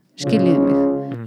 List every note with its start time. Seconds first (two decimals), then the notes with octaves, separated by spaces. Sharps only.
0.19 C#3 F3 G#3 C#4 F4